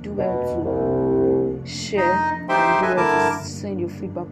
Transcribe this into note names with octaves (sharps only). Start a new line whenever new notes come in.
B2
C2
D#4 D#5
D#4 G4 C5 E5 G5 C6
A4 B4 D#5 E5 G#5
D3 E4 A#4 A5 D6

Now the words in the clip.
Do well to share and do well to send your feedback.